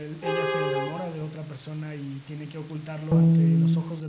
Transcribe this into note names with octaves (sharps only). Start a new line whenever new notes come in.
G4 G#4 C5
E3